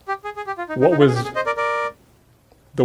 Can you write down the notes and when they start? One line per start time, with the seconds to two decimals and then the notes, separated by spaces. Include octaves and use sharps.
0.08 G4
0.24 G#4
0.36 G#4
0.47 G4
0.58 F4
0.69 D#4
0.81 D#4
0.91 D#4
1.00 F4
1.08 G#4
1.15 G4
1.24 G#4
1.35 C5 D#5
1.46 A#4 D5
1.57 A#4 D5